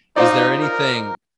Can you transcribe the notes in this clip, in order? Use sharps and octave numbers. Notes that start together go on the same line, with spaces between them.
D#4 F4 C5 D5
A#4